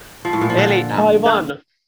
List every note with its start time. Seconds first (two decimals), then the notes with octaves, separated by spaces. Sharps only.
0.25 F3
0.33 A2
0.41 A#2
0.50 F3
0.58 D3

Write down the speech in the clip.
Eli Aivan. Tämän,